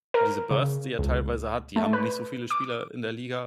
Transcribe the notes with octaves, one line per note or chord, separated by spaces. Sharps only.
A#4
C#3
C#2
A3
B4
D6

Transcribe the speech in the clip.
diese Bursts, die er teilweise hat, die haben nicht so viele Spieler in der Liga,